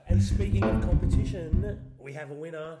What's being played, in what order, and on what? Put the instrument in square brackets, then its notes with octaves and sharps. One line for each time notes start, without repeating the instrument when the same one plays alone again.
[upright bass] G2
G2
G#2
G#2
A2
A2
D#3
D3
C#3
C3
C3